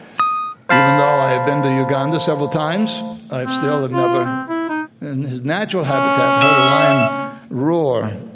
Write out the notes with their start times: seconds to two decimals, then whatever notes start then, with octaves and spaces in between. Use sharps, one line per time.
0.20 D#6
0.69 C5 F5 A5 B5
3.45 C4
3.94 F4
4.25 C4
4.49 E4
4.69 D#4
5.89 C#4
6.42 E5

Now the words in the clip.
Even though I have been to Uganda several times, I still have never, in his natural habitat, heard a lion roar.